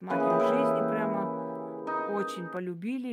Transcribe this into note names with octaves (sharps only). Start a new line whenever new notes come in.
C#3 E3 A#3 C#4 B4
G#4
G4
E4
D#4